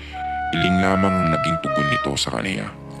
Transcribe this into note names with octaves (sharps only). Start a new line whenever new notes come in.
F#5
F5
E5
D#5